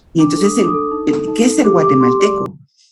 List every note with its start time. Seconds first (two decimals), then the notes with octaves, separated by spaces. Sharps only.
0.19 D4 D6
0.37 A4
0.43 D#6
0.55 D4
0.63 D6
0.67 D#6
0.74 A4
0.91 D#4
1.11 A4
1.28 D#4
1.47 A4
1.65 G4 D6
1.82 G4 D6
2.00 G4 C6
2.20 D5 D6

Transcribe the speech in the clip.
Y entonces, ¿qué es el guatemalteco?